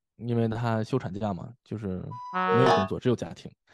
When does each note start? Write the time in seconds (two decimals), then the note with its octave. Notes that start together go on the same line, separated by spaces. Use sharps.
2.10 B5
2.34 F#3
2.47 A#4
2.66 A3 B3 G#5